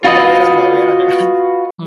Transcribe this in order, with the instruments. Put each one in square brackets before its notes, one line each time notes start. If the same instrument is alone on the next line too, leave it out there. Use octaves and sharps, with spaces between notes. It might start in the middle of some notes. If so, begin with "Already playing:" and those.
[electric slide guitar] F4 F#4 B4 C#5 D#5